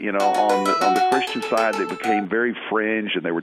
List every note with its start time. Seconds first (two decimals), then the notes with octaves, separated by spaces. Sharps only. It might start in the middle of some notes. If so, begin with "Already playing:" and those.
0.20 F#4
0.34 F#4
0.49 B4
0.65 E5
0.81 F#4
0.96 F#4
1.12 A5
1.27 A4
1.42 A4
1.57 A4
1.73 A4
1.89 A4
2.04 F#5